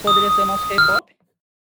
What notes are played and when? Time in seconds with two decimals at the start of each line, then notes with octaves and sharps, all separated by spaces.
0.07 D#6
0.78 F6